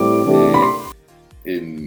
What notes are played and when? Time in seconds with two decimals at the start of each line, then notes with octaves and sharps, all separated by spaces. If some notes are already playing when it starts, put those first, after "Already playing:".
Already playing: A2 G3 C4 D6
0.25 C3 E3 A3 D4 G4
0.54 B5
0.62 C6